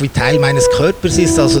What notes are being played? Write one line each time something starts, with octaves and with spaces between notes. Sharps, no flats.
B4
G2 F#3 B3 E4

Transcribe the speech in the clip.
wie Teil meines Körpers ist. Also